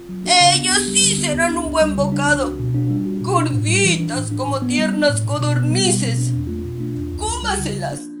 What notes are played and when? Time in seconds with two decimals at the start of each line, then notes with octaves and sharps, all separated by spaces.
0.09 F#3
0.25 F#4
0.41 C#3
0.55 B3
0.71 D2
0.87 G3
1.03 D3
1.18 B3
1.34 D2
1.50 D4
1.65 C#2
1.81 G3
1.97 C#3
2.12 D4
2.28 C#2
2.44 F#4
2.60 B2
2.74 D4
2.90 G3
3.05 F#4
3.21 B2
3.37 D4
3.52 A2
3.68 G3
3.85 E3
3.99 D4
4.15 A2
4.31 D4
4.47 A2
4.62 B3
4.78 G3
4.93 D4
5.09 A2
5.24 B2
5.41 B2
5.55 B3
5.71 G3
5.86 B2
6.02 B2
6.18 D4
6.34 E2
6.49 A3
6.65 B2
6.81 D4
6.96 E2
7.13 C#2
7.28 C#2
7.43 G3
7.59 C#3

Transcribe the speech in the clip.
Ellas sí serán un buen bocado. Gorditas como tiernas codornices. Cómaselas